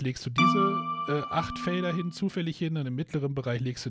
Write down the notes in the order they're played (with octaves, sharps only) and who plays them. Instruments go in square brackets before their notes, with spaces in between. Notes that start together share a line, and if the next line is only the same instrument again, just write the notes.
[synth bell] E3 B3 F#7 [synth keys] D6